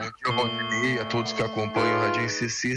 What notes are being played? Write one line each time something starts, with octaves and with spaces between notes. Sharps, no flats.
A#2 A3 C#6 C7 G7
D#4 F4 G#4 B4 D7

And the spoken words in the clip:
dia, Valdinei, a todos que acompanham a Rádio RCC.